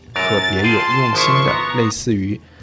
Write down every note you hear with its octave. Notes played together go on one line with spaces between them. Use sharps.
F#2 F#3 A#4 A6
F4 G#4 G5 A5 C6
G#1 F3 E4 C6 C#6
B3 A#5